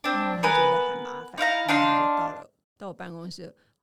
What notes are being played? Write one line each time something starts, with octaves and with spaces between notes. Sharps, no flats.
C4 D4
B3 A#4 B4 G#5
D#4 E4 F5 A#5
D4 D#4 F5 C6